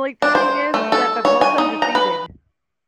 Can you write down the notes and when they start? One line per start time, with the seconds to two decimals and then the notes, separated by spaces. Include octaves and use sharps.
0.22 D4
0.35 C5
0.74 A3
0.92 A4
1.25 C#5
1.41 G#5
1.58 D#4
1.82 A#5
1.95 B4